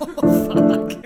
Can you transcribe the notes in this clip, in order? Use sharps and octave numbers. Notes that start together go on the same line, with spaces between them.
F3 A3 D4
F3 A3 D4